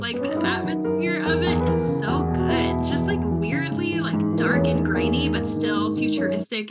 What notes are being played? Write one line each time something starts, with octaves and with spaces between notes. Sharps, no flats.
B3
C#4
D#4
E4
F#2 F#4
D#3
F#2 A#4
D#3
E2 A#4
E2
B4
E3 A#4
C#3
E2 F#4
B2
F#4
E2 E4
B2
E2
E2
E3
C#3
G#2
E3
G#2
E3 A#3
B3
E2 C#4
D#3
E2 A#3
D#3
G#2 A#3
D#3
A#3
G#2
D#3
F#2 C#4